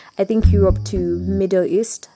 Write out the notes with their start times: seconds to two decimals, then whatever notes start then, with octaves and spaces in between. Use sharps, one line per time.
0.44 F2
0.69 G#2
0.96 F2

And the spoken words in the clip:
I think, Europe to Middle East.